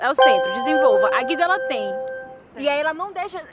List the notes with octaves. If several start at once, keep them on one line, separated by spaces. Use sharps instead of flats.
C5 G5 G6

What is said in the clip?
É o centro. Desenvolva. A Guida ela tem. E aí ela não deixa.